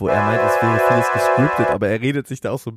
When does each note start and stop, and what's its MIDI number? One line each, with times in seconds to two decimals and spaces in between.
0.08 1.72 66
0.08 1.72 71
0.08 1.72 72
0.08 1.72 74
0.08 1.72 76
0.08 1.72 80